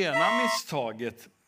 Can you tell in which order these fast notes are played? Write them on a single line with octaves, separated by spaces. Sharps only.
E5 A#5 C#6 C6